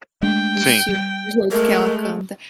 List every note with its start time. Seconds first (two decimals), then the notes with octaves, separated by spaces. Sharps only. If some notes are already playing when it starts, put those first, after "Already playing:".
0.23 G#3 A3 D4 G5
0.89 G3
1.51 G#3 A3 A#4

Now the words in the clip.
O Sim. estilo, o jeito que ela canta.